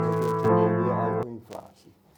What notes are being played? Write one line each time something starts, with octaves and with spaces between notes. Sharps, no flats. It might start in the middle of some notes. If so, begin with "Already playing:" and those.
Already playing: A2 E3
A2 F3